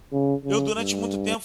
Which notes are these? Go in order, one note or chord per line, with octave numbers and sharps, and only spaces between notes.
C#3
C#3
G2